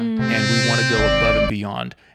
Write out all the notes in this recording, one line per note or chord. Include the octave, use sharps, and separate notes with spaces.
C3 C4
G#1 D5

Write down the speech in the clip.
And we want to go above and beyond.